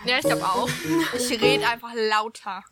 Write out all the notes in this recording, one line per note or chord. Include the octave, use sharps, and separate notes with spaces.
D#3 C#5
B3
D#3
B3
D#3 G#4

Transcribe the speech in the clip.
Ja, ich glaube auch. Ich rede einfach lauter.